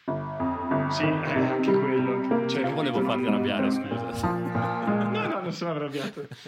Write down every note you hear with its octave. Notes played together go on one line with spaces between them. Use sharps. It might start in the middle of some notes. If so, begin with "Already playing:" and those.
G1
F2
G1
D#3
C3
G3
C3
A#3
F4
G3
G#2
C4
A#2
F3
A#2
G#3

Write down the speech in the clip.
sì, eh, anche quello. Anche que- cioè, non capito, volevo farti arrabbiare, scusa. no, no, non sono arrabbiato.